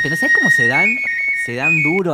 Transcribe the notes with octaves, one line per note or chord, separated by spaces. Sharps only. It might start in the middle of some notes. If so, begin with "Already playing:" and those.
Already playing: A#6
C#7
D#7
C#7
A#6
C#7
A#6
D#7
C#7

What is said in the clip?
Pero ¿sabes cómo se dan? Se dan duro.